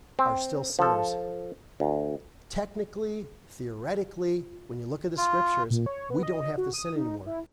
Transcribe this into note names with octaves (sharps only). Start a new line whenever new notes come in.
C4
F3 A4
D2
F4
A#2
C#5
B3
D#5
F#4
D#6
D#4
E4